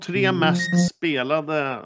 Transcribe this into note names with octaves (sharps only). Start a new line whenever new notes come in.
C3
F3
A#6
F3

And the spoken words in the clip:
tre mest spelade